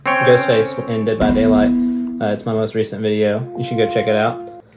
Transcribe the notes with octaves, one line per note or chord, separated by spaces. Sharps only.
C4 C#4 C#5 G5
B3 E4
F4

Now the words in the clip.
Ghostface in Dead by Daylight. Uh, it's my most recent video. You should go check it out.